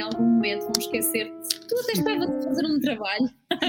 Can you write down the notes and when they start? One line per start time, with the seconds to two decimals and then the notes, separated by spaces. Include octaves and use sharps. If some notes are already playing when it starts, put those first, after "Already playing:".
Already playing: E4
0.13 F4
0.40 G#4
0.66 F4
0.92 E4
1.98 D4
2.24 C4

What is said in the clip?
algum momento vão esquecer tu até estavas a fazer um trabalho.